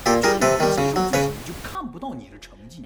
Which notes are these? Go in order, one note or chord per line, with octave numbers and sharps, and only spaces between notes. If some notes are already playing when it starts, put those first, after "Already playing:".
A#2 G4 A4
G3 G#4 A#4
C3 A4 B4
D#3 G3
C#3
F#3
C#3 B4 C#5